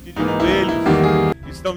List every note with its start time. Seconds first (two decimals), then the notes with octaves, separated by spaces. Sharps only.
0.16 G#2 E3 A#3 D#4
0.28 D#4
0.40 E4
0.51 E4
0.69 E4
0.86 E2 D#3 G3 A#3 G4
1.03 G#4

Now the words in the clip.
que de joelhos estão